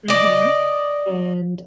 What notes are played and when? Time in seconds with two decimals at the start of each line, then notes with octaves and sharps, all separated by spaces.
0.08 D5 D#5